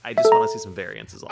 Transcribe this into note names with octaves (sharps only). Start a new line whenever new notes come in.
E5
A4
A#5